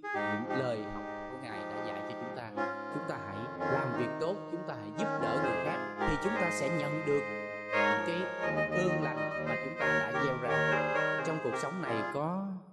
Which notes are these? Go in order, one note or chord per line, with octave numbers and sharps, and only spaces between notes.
G#4
G#2 D#4 G4
F3
D#4 G4
G#2
G#3
G#2
G#3
F3
G#3
F3
G#2
G#2
C#4 F4
G#2
D#3
D#3
F2
D#3 C#4 F4
C3
D#4
D#3
D#3
D#3
D#3
D#3 C#4
F2 C#4 F4
C3 G#4 C5
G#2 F4 G#4
G#3
G4 A#4
G#2
C#5
G#3 C5 D#5
F3
G#2
G#3
G#2
G#2
G#2 A#4 C#5
F3
G#3
D#2 D#5
D#5
D#2
D#5
D#3 D#5
D#5
G3
D#5
D#5
D#2
C5 D#5
D#2
D#2 A#4 C#5
D#2
G4 A#4
D#3
D#2 A#4 C#5
G3 G#4 C5
D#3 A#4 C#5
C3 G#4 C5
C3
G4 A#4
C3
G3 F4 G#4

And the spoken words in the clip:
những lời học của ngài đã dạy cho chúng ta chúng ta hãy làm việc tốt, chúng ta hãy giúp đỡ người khác, thì chúng ta sẽ nhận được những cái ơn lành mà chúng ta đã gieo ra. Trong cuộc sống này có